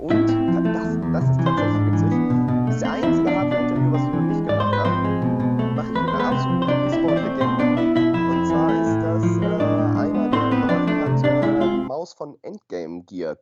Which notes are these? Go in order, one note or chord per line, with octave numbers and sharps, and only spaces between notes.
A2 E4 E5
C4
F3
A3
E2
E2
C3
E3
C5
G#2 D4 D5
G#2
E3
B3
B2
B2
A3
C4
E2 E4 E5
E2
D4 D5
B2
D4 D5
B3
C3
C4
E3
G#3
G#2 D5
C5
G#2
B4
F3 C4 C5
G#3
B2
B2
A3
C4
E2 B4
C5
G#3
B3 B4
C3 C4 C5
F3
C5
C3 D4 D5
C4
E4 E5
E3 D5
C4 C5
A3
B2 C4 C5
B3 D4 D5
B3 E4 E5
B2 E4 E5
F2 E4 E5
C4
E3
A3
A2
A2
F3
G#3
A2 D4 D5
A2
G#3
B3
A2 C4 C5
B3 C4 B4
F3 D4 D5
A3 D4 D5
C3
C3 D4 D5
G#3 E4 E5
C4 F4 F5